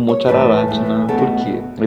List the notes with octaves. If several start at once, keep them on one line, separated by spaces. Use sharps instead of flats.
C#5
A2 E3 A3 B4
A2 E3 A3
B2 A3 A4
F#4